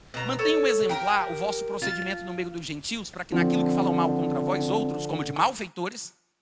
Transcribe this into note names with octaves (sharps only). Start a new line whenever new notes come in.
B2 A#5
A4 C#5
G4 A#4
F4 A5
D3 F3 C4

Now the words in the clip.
Mantenham um exemplar o vosso procedimento no meio dos gentios, para que naquilo que falam mal contra vós outros, como de malfeitores,